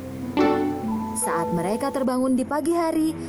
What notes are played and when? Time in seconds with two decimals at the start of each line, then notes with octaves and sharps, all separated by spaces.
0.37 D4 F#4 A4 G5
0.88 A5 B5
1.22 B4 A5